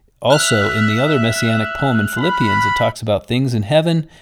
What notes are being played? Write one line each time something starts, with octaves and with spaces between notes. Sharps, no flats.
E5 F6 F#6
B5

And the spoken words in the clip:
also in the other messianic poem in Philippians, it talks about things in heaven